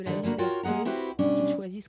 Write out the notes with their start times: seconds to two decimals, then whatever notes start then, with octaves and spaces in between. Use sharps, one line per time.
0.06 D3 D#3 G3
0.23 D3 G3 A#3 F#4 A#4
0.38 F4 F#4 A#4 C#5 G5
0.63 G#3 A#3 G#4 F#5 A#5
0.85 C4 E4 F#4 G4 B4 C5
1.19 B2 G3 C#4 D4